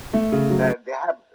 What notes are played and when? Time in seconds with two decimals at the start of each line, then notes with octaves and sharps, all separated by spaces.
0.13 A3
0.32 C#3
0.50 F#3